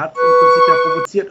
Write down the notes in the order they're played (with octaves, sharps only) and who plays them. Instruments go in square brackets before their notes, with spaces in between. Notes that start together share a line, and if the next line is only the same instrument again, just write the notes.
[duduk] B4 [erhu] C#6